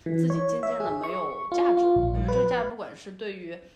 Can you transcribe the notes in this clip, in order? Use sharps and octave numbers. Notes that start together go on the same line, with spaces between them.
E3
C#5
E5
G#4
C#6
F4
F4
A#1
B4